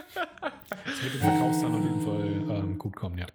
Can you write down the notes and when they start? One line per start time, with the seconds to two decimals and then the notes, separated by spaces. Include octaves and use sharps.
1.20 D3 E3 D#4 F#5 G5